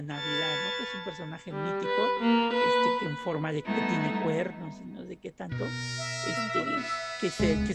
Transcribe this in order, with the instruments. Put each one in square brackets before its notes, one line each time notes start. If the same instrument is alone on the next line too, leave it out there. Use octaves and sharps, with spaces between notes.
[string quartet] B4 A5 C#6 F6 G#6 A6
[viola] G3
B4
A#3
B4
[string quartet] G3 A3 B3 D#4 E4
[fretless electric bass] B2 [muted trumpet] A#4
[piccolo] E5
[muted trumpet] B3
[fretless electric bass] D1 C#2 B2 [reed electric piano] G#3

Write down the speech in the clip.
Navidad, ¿no? Que es un personaje mítico, este, que en forma de que tiene cuernos y no sé qué tanto, este, que se, que